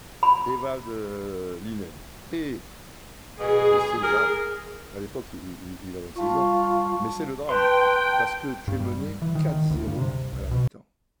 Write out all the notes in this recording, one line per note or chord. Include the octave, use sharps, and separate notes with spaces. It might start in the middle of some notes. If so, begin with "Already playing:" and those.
B5
B2 G#4
A#4
G3 F4 A5 C#6
B4 G5 A5 A#5 C6
G2
G3
E3
D#3
D#3
D2
G2
C3
C2
B2